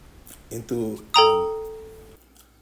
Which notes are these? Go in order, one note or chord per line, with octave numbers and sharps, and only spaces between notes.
A4 G5 A#5 D#6